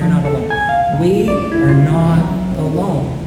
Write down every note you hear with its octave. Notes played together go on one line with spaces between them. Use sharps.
F3
A4
G#5
F5
B1
D5
E4
F4
E3
F#3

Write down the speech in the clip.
are not alone. We are not alone.